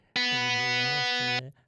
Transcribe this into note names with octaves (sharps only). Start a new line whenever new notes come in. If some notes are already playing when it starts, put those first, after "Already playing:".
B3